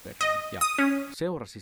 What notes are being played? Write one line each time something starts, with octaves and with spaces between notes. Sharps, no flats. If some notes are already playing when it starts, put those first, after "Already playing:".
D#5
D#6
C#4